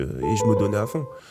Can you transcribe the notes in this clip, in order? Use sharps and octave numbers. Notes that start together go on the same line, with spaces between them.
A4
B4
C5